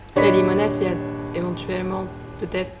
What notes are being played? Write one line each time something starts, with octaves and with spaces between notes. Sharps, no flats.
D#1 D4 C#5 D#5 B5 B6